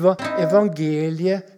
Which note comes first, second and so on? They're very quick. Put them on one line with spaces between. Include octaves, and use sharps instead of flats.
C4 E4 D#4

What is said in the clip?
hva evangeliet